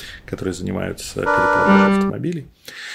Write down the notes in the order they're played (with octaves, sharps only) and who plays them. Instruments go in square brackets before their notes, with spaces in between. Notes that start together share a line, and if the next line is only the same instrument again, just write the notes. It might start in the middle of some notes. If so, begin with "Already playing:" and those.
[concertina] D4 A#4 B4
[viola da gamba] G3